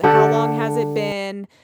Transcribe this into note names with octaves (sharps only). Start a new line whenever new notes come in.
D3 G4 A4 F#5